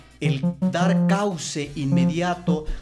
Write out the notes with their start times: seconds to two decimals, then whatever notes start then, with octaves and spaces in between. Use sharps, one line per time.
0.25 D#3
0.43 F3
0.62 F#3
0.81 F3
1.91 F3
2.47 F3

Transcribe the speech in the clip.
el dar cauce inmediato